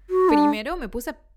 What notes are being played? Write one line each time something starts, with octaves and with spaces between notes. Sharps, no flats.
F#4
D4